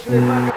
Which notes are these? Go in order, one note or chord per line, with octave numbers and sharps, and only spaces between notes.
B2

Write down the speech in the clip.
Se desmarca.